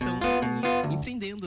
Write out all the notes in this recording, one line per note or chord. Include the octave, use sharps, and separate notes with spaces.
B2
B3 F4
B2
B3 F4
D2